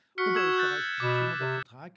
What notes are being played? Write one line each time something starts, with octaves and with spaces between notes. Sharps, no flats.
F#4 F6 B6 C#7
E6 G#6 E7
F#6 G6 A6
B2 D6
C3